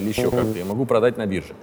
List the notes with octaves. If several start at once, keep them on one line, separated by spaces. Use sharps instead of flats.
B2
B2
A2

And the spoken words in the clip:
или еще как-то, я могу продать на бирже.